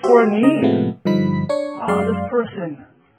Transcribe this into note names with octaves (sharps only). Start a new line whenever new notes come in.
F#4 G4 C5 E5
C#3 D#5 A#5
A2 C3 F3 G#3 A3 B3
G2 D3 F3 D#4 B5 B6
D4 C#5 C#6
F#2 G#3 D5 F5 C6